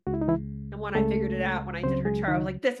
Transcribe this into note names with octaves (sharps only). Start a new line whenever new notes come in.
C#2 C#3 G#3 F#4
E4
D#4
E3 E4
C#2 C#3 G#3 A3 A4
C#2 C#3 F#3 C4 C5
G#3 G#4
D#3 D#4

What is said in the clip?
And when I figured it out, when I did her chart, I was like, this